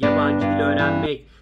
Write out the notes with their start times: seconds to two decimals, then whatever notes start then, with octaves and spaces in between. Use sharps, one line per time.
0.03 G2 B3 D4
0.41 G2
0.79 E3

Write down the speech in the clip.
Yabancı dil öğrenmek,